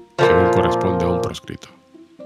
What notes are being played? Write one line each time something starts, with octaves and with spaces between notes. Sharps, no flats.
A#2 D3 F3